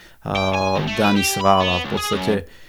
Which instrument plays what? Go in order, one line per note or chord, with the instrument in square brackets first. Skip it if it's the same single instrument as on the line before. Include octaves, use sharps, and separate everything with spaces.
[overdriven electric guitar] G5
G#5
D#2
A3
B4
G4
B5
B3
C#2
G#4
F#2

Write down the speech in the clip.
uh, daný sval a v podstate